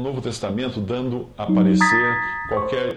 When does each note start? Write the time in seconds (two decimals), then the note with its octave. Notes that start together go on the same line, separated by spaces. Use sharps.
1.48 F#3 D#4
1.81 A#5 D#6 G#6 A6 B6
2.53 C5 C#6